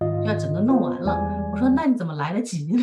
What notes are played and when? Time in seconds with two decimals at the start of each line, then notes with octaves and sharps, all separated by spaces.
0.01 G#2 D#3 F4 D#5
0.68 B3 C4 F4 C5
1.05 E2 E3 G3 G#3 D5 G#5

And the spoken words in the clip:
就要整个弄完了。我说那你怎么来得及呢？